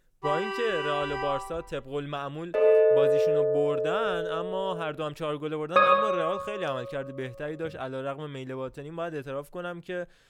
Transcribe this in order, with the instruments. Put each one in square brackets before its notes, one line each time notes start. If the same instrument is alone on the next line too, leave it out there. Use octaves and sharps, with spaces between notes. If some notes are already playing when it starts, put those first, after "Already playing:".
[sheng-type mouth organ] G4 B5
[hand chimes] A4 C5 D#5
[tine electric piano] C#5 D#6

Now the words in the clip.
با اینکه رئال و بارسا طبق المعمول بازیشون رو بردن اما هر دو هم چهار گل بردن اما رئال خیلی عمل کرده بهتری داشت. علیرغم میل باطنی باید اعتراف کنم که